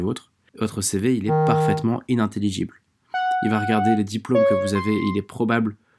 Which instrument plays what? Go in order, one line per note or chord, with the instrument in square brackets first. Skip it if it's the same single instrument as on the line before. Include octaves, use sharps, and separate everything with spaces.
[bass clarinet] D#3
[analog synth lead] F#5
C#5
C6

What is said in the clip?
vôtre, votre CV, il est parfaitement inintelligible il va regarder les diplômes que vous avez, et il est probable